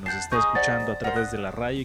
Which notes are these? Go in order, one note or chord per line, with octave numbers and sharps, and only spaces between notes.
F#5 G5 A5 G6 C7
D#4 G#4 D#5 C#6 G6
C5 D5 F#5 A6
A#4 C5 F#5
D#6 F#6 G6